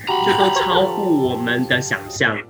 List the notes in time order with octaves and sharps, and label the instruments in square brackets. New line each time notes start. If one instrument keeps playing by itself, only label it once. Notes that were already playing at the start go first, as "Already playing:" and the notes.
[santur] F#4 G4 [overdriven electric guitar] A#5 B5
[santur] F3 A4 A5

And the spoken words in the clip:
就都超乎我们的想象。